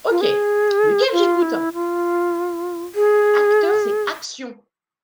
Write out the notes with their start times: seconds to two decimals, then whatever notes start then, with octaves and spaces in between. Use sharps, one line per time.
0.10 F4
0.21 G#4
1.12 F4
1.42 E4
1.74 F4
2.95 G#4